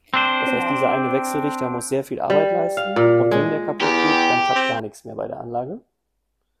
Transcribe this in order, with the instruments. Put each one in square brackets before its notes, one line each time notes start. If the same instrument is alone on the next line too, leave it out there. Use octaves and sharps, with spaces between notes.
[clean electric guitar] C4 D4 C5
[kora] G3
F5
A#2
G#3
[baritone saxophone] E2 [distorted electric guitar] G4
[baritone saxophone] C4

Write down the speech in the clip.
Das genau. heißt, dieser eine Wechselrichter muss sehr viel Arbeit leisten und wenn der kaputt geht, dann klappt gar nichts mehr bei der Anlage.